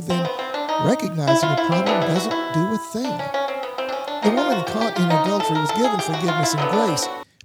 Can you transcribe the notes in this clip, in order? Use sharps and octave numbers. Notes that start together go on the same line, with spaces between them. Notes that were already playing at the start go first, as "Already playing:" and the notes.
Already playing: D3
C4
B3
C4
D4
D#4
E4
F4
E4
C4
E3 G3 B3 D4
E4
F#4
E4
D4
C#4
C#4
C4
B3
C4
D4
C#4
D4
C3 F3 A#3 D#4
F4
F#4
G4
G4
F4
D#4
D#4
A4
A#4
A4
G#4
G4
F#4
F4
E4
D3 F#3 B3 D#4
D4
C4
F#4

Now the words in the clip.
then recognizing a problem doesn't do a thing. The woman caught in adultery was given forgiveness and grace,